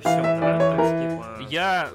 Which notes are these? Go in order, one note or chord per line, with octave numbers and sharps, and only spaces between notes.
E3 F5
E5
E3 D5
C#5
E3 A#4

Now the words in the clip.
все, да? То есть, типа... Я